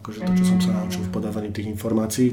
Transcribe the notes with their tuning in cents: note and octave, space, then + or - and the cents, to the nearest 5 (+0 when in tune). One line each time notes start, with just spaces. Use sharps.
F#3 -25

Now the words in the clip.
Akože to, čo som sa naučil v podávaní tých informácií.